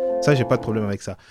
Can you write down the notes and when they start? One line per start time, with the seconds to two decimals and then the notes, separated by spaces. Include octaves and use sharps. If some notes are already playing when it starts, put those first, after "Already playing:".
Already playing: F3 C4 F4
0.09 A3
0.35 E3
0.60 D4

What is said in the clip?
Ça, j'ai pas de problème avec ça.